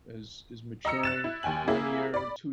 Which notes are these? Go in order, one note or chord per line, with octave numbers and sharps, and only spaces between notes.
D#5 A#5 E6 C#7
F#6 A6 E7
E4
D#2 G5 G#5 F#7
A#3 E4 G#4
D5 B5